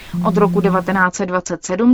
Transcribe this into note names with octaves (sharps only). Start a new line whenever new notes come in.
F3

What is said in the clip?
Od roku 1927